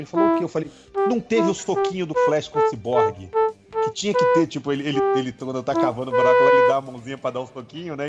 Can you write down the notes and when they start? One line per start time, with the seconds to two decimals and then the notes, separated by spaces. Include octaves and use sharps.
0.16 E4
0.96 G4
1.36 E4
1.75 G4
2.16 B4
2.55 A4
2.95 A4
3.34 A4
3.75 A4
4.14 B4
4.94 G4
5.74 E4
6.13 B4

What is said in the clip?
Ele falou o quê? Eu falei, não teve o soquinho do Flash com o Cyborg que tinha que ter, tipo, ele, ele, ele quando tá cavando o buraco lá, ele dá a mãozinha pra dar um soquinho, né?